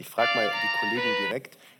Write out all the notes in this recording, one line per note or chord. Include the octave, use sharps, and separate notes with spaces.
D5 F5
A#5
B4